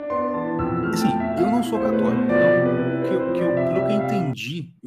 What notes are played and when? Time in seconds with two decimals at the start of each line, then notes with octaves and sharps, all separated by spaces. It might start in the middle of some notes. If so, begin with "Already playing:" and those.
Already playing: D4
0.10 B3 C6
0.34 E3 A5
0.59 F2 E6
0.83 A3 F6
0.93 A5
1.01 G5
1.08 B2
1.20 E5
1.31 B2
1.38 F5
1.56 E4
1.75 C5
1.80 A3
1.93 B4
2.05 B2
2.11 C5
2.29 F3 D5
2.54 C3
2.66 B4
2.78 E4
3.02 C4 B4
3.20 C5
3.27 F3
3.38 D5
3.51 C3
3.57 E5
3.75 G3 E5
3.99 C3 F5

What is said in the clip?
Assim, eu não sou católico, então, o que, que eu, pelo que eu entendi, e